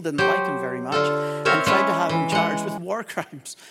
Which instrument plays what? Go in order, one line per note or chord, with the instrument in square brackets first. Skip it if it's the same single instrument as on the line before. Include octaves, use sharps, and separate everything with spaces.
[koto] F#3 G4 C5
D3 F4 A4
C4 A#4 C#5 E5 F5
G#3 C#4 F4 B4 C#5 E5
E3
G#3 F#5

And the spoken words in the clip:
didn't like him very much and tried to have him charged with war crimes